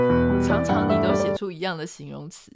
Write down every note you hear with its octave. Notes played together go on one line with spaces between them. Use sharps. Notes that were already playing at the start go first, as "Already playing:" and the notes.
Already playing: B2 B4
E2
G3
E3 D5
G2 F#5
A3 E5
G3 D5
D5